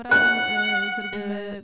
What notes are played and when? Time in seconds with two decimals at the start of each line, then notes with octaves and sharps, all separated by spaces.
0.11 F#5 F#6